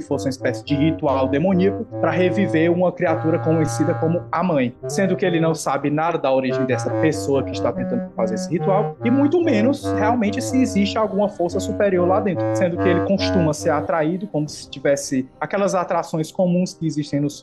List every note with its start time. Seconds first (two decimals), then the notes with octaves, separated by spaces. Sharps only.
0.10 G2
0.38 A2
0.66 F#2
1.07 F#2
1.49 G2
1.91 A2
3.07 A2
3.16 A#2
4.83 C3
4.91 D3
4.99 C3
5.25 D3
6.49 C3
6.71 A#2
6.86 A#2
6.91 A2
7.12 G2
7.33 G2
7.43 F#2
7.53 G2
7.74 F#3
8.17 F#3
8.58 D#3
8.99 A#2
9.41 A2
9.83 G2
10.25 G2
10.38 A2
10.50 G2
10.66 F#2
11.49 F#2
11.92 G2
12.33 A2
12.75 G2
13.17 F#2
13.58 G2